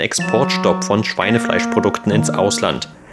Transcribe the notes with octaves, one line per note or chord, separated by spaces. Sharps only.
F3 F#3 A6 E7
A#3 A#6
D#3 A#3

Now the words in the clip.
Exportstopp von Schweinefleischprodukten ins Ausland.